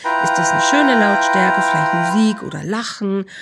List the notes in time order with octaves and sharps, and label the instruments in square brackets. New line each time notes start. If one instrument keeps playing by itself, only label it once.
[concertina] E4 F4 B4 G5 A#5